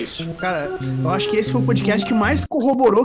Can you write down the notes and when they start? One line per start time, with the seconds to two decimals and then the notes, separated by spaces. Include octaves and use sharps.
0.19 E3
0.39 F6
0.65 F#4
0.80 C3
1.10 G#4
1.46 C3
1.81 G3
2.02 F5
2.24 F2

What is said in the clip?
isso. Cara, eu acho que esse foi o podcast que mais corroborou